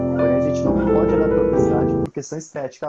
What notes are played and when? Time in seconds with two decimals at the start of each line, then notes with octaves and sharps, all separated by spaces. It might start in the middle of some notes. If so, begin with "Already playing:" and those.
Already playing: F1 F2 C3 D5
0.19 D5
0.64 A#1 G#2 E3 G3 C4
0.87 A4
1.09 A#4
1.31 B4
1.53 F#1 E2 C#3 E3 A3 G4